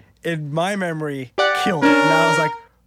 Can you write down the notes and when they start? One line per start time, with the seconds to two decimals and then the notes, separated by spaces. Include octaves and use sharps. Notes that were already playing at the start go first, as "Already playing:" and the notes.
1.38 G4 D5 F#5
1.82 C#4 D4 A#4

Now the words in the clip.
in my memory, killed it. And I was like,